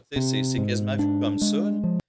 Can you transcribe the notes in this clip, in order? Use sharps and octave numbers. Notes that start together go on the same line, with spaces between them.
C3
G#2
D4
G#3
F3